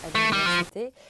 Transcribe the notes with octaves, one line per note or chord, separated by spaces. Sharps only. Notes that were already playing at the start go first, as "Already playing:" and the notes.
A3
G3
F3